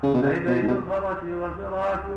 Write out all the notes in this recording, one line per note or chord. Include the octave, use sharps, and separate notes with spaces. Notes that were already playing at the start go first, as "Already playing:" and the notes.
C#3
B2
C#3
B2
G#2
B2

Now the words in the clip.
أي بيت الفرس والفراش